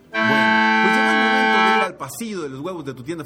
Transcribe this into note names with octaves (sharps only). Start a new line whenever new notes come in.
A3 E4 G5